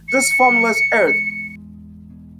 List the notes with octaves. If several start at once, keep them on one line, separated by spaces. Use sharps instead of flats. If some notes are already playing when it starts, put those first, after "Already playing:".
C#7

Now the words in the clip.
this formless earth.